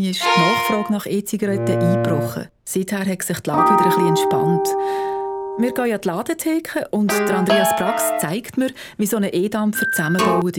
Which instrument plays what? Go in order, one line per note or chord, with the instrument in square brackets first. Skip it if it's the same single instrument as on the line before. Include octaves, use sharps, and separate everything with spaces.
[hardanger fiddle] F4 A#4
[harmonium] A#2
[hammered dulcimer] D#4 G4
[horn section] G#3 [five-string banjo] G4
[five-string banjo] A3 [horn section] G#5
[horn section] D#4 E5 F5
[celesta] G6
[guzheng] F#2 F3 A3 [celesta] F#4 G#5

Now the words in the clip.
ist die Nachfrage nach E-Zigaretten eingebrochen. Seither hat sich die Lage wieder ein bisschen entspannt. Wir gehen an die Ladentheke und Andreas Brax zeigt mir, wie so ein E-Dampfer zusammengebaut